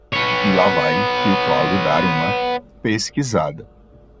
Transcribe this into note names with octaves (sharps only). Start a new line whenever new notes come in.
B3 C#5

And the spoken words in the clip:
E lá vai tio Cláudio dar uma pesquisada.